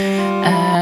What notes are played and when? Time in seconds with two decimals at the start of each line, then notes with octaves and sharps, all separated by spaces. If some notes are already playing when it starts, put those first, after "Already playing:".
Already playing: G3
0.17 F4
0.51 E4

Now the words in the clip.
eh,